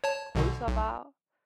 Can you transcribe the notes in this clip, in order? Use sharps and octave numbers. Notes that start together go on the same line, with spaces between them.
C#5 A5
B1 B2 D3
B1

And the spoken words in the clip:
größer war,